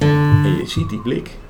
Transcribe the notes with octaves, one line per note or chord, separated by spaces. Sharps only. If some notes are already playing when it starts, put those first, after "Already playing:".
D3